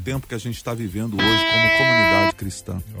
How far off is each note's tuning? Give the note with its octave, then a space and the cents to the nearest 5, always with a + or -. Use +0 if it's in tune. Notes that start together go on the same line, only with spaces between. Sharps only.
E4 -10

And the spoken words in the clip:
tempo que a gente está vivendo hoje como comunidade cristã.